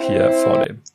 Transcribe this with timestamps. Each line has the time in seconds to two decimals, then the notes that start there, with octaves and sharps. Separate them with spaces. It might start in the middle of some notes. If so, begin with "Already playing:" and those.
Already playing: C4 E4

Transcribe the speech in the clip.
hier vornehmen.